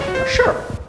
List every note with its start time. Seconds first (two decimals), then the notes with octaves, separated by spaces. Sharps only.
0.01 C#5
0.08 F#4
0.15 C5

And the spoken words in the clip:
sure.